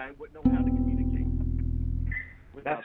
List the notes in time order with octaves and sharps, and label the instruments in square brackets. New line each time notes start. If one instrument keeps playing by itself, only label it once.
[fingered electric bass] E1 B3 C4